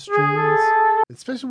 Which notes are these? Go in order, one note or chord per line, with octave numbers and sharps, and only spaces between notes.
G#4
A4